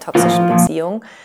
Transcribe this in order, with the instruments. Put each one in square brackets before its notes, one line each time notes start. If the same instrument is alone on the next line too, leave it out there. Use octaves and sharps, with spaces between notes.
[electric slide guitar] A2 E3 F3 A#3 F4
A#2 F3